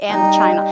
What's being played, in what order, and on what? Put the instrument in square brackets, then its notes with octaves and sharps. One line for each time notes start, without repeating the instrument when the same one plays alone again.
[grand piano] G3 G4 [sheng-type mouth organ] D#4